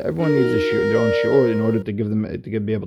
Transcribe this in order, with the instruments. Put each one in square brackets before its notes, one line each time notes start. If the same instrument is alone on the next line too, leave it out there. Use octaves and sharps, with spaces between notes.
[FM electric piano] D4 [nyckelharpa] A#4
[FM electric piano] F#4
D#4
F#4
D5
C5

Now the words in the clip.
Everyone needs a shiur, their own shiur in order to give them to be able